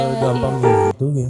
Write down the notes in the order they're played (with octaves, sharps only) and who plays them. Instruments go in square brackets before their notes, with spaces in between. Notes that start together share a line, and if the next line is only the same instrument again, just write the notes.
[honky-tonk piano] F#4 A#4
[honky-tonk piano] D#2 A#4 [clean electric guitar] G4 A4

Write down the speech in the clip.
segampang itu ya.